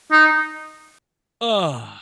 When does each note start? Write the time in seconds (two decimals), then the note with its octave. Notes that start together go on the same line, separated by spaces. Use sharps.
0.12 D#4